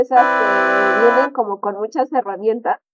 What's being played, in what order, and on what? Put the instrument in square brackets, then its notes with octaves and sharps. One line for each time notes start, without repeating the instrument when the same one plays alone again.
[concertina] C4 E4 B4 D5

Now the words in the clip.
esas que vienen como con muchas herramientas.